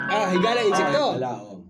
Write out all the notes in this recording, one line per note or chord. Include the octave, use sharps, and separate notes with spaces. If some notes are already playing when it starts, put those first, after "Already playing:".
Already playing: C#2 C#3 F#3 A3
C#5
B4
C#5
D5
F#3 A3 D4 C#5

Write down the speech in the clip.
ah higalang insekto Oh, wala, oh.